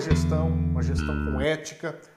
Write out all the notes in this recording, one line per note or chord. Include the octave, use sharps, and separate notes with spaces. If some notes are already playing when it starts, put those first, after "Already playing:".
E2 D3
D2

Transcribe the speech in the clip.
gestão, uma gestão com ética,